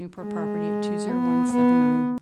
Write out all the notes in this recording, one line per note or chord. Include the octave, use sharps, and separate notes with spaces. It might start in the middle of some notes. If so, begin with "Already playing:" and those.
G#3
B3
B3